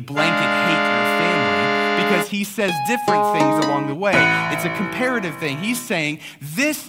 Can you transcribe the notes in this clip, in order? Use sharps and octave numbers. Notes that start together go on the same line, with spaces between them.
G#3 D4 F5
G#5
G#3
D#4
B5
A1 B4 F#5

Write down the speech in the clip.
blanket hate your family because he says different things along the way. It's a comparative thing. He's saying this